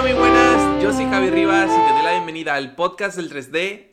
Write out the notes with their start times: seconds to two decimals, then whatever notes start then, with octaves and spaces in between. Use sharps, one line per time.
0.17 E4 G4
0.55 D4
0.92 C4
1.29 E4
1.68 A4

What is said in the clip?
Hola, muy buenas. Yo soy Javi Rivas y te doy la bienvenida al podcast del 3D.